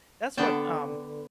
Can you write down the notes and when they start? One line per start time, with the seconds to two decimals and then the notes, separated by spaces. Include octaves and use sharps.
0.37 D3 B3 D5 G5 A5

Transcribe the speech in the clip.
that's what um,